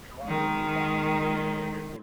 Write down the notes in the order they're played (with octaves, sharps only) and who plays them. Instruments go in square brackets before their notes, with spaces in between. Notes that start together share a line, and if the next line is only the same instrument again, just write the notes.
[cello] D#3 G#3